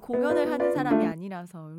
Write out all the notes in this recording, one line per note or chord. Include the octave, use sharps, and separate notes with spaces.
B3
F4 B4 D5
B3
F4 B4 D5
D3
A3 D4 F4